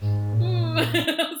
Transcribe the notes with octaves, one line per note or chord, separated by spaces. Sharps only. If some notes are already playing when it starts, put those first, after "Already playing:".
Already playing: G#2
A#2